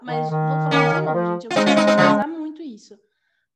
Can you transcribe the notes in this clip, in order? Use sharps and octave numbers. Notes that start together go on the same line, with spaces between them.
D#3
D#3
D#3 A#3 C#4
D#3
D#3
F3
F4
G#3 C4 D#4
C#4 F4
C4 D#4
C4 D#4
C#3 F3